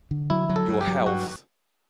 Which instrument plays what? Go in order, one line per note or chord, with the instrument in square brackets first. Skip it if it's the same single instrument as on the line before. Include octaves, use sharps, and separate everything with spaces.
[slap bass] D3
[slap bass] F#3 [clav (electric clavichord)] E4
[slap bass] F#3
[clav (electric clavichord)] A4
[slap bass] G2
[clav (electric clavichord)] G4
[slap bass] F#3
[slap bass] G2 [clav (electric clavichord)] F#4